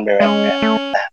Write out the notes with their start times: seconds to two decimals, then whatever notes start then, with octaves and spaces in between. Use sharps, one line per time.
0.20 G#3 C#4
0.62 A3